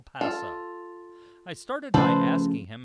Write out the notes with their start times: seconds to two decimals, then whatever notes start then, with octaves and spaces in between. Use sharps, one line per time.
0.21 F4 A4
1.94 C#3 F3 A3 A4 B4 C5